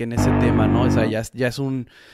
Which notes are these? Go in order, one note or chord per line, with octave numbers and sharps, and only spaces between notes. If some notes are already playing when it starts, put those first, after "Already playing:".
G1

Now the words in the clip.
en ese tema, ¿no? O sea, ya, ya es un,